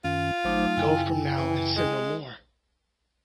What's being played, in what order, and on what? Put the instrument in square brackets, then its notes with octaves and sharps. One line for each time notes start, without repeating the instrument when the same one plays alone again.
[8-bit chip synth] F#2 D#3 C#4 [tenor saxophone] F4
[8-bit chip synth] G#1 C5 D6 [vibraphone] F#3 A3 D#4
[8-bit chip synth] F#2 C#3 [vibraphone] E4 G5 G#5
[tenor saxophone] E3
G#3